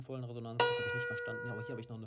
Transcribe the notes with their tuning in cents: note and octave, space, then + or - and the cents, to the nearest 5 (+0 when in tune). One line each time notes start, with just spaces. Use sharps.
B4 -45